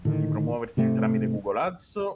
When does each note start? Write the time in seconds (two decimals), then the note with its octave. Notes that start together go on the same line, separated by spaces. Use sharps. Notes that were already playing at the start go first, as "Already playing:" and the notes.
0.05 A2 D3 D#3
0.77 G#2 C3 A3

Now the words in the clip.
di promuoversi tramite Google Ads